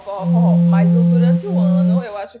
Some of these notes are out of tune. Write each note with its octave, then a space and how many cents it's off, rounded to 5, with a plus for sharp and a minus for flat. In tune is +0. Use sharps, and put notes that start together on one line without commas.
F3 -30
F3 +30